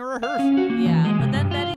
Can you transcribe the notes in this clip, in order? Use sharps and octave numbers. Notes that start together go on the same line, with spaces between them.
F5
C#4
F#4
A#3
E3
G#3
C3
G2
F4